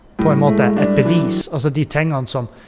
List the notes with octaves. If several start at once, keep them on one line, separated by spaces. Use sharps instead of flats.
A2 G3
G#3 A3
G3 D4
E3 F#3